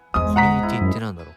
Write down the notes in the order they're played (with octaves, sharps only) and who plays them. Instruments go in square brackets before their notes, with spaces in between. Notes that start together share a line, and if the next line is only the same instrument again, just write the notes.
[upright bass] G1 E2 [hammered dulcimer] G#2 G#3 [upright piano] D#6
[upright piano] F#5 A#5 B6
[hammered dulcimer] E4
[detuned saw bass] F#2